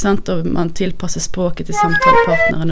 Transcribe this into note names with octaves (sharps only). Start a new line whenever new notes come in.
G#4
G#6
C5
A#4
E5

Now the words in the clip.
sant? Og man tilpasser språket til samtalepartneren,